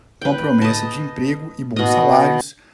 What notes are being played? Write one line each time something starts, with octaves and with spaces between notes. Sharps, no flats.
B4 G5
D#5 A5
B2 D#5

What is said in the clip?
com a promessa de emprego e bons salários,